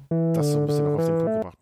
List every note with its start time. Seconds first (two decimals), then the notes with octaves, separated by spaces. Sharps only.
0.11 E3
0.40 D3
0.69 D3
0.98 E3
1.27 A3